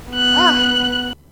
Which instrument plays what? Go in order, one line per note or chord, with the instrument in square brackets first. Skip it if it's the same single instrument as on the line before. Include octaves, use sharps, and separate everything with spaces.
[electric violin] B3 F#6